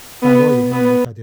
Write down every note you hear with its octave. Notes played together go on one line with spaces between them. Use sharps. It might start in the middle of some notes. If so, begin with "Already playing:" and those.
B3
B3